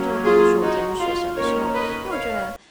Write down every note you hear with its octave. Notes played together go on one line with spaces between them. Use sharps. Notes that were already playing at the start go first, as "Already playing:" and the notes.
Already playing: F#3 A#3 C#4
F4 G#4
D#4 F#4
F4
D#3 A#3 C#4 A#4 C#5
B4 D#5
C#5 F5